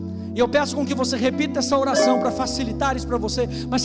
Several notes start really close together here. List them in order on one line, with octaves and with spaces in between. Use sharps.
C#5 D#5 G#4 G5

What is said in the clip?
E eu peço com que você repita essa oração para facilitar isso para você, mas